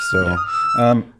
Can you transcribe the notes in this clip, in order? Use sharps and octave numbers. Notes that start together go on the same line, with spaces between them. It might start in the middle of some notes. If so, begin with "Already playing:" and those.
Already playing: F6
D#6
E6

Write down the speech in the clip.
So Um,